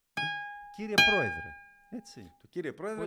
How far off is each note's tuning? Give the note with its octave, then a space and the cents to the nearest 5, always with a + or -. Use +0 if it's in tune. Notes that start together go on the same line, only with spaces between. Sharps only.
G#5 -20
G#5 -45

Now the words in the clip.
Κύριε Πρόεδρε. Έτσι. Το κύριε Πρόεδρε.